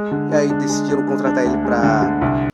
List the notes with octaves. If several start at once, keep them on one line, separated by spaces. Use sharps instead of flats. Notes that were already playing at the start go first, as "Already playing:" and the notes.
Already playing: G#3
D3
G#3
D4
G#3
D4
G#3
D4
D2
G#3
D3
D3
C2